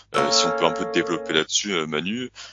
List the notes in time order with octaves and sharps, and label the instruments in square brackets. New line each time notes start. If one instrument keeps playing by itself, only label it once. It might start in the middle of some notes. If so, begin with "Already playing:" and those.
[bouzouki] A#3 C#4 A4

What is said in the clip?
si on peut un peu développer là-dessus, Manu,